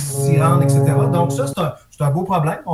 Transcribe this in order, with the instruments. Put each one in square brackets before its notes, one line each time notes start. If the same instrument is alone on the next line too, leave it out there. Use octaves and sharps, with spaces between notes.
[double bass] A#2 C#3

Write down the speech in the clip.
s'y rendent, etc. Donc ça, c'est un, beau problème.